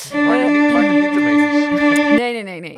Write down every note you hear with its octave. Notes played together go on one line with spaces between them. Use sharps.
D4
D4
D4
D4